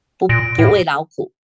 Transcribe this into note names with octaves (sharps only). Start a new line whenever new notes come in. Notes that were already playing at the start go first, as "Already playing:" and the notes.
A#2 A#6 D7
A2